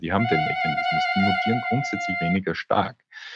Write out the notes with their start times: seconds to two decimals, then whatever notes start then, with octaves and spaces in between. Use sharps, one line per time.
0.17 F5
0.24 F#5
0.32 F5
0.39 F#5
0.46 F5
0.54 F#5
0.61 F5
0.69 F#5
0.76 F5
0.83 F#5
0.91 F5
0.98 F#5
1.05 F5
1.13 F#5
1.19 F5
1.27 F#5
1.35 F5
1.42 F#5
1.49 F5
1.57 F#5
1.64 F5
1.71 F#5
1.79 F5